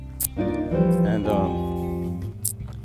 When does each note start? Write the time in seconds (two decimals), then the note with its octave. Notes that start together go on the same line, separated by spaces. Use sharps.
0.36 A#3 D4 D#4 F4 D5
0.71 E3 F3 G3 C5
1.23 F2 F3 G3 G#5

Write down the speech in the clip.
And um,